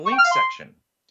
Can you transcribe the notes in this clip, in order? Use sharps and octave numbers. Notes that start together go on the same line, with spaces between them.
C#6
G5
F6
F5
C6